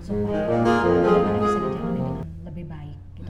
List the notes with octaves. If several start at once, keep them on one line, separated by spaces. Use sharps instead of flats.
G#2
D#3 G#3
A#2
A#3 F4 G#4
F2
F3 C4 F4 G#4
G#2
G#3 F4 G#4
C3
F3 A#3
C3